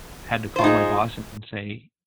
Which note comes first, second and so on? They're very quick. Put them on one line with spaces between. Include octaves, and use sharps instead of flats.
C5 F4 G#3 D#4 G#4